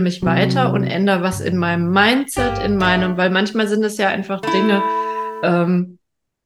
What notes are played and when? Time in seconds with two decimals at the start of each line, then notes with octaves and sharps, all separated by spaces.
0.22 C3 F#3
1.32 G2 C#3
2.36 G#1 G2 A#3 G4
2.80 A3 D4
4.43 A3 E4 B5